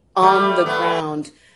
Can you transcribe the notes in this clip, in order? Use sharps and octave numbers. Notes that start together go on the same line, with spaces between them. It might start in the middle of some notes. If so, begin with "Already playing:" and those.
G3 A3
A3 B3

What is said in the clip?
on the ground